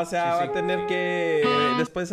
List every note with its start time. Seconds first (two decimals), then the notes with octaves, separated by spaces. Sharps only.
0.47 G#4
1.44 B3 B4 D#6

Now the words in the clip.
o sea, Sí, va a tener sí. que después